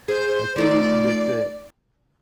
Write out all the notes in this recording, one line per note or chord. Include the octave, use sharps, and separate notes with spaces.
G#4 C5
F3 A3 D#4 D5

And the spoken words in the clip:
Hy toe dit uh,